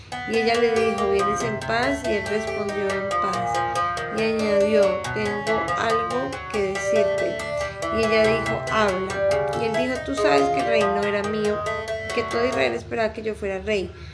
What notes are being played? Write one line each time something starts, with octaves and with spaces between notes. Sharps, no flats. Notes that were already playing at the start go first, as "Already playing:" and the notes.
B3
B3
A#3
G4
A#3
F3
C3
C3
A3
A3
G4
G4
D#4
G3
F3
A#2
F3
F3
D#3
D#3
D4
D4
F#3
B2
C#4
E3
F3
F3
C4
F#3
G4
G3
A3
A3
D4
G3
E3
E3
C3
C3
B3
F#3
G3
C#3
A4
E4
D#4
G#3
F4
G3
F3
F3
D#3
G#3
A3
A3
F#3
A2
A#3